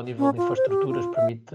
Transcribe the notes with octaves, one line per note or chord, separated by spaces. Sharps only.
C#4
F4
C5
G4
F4
E5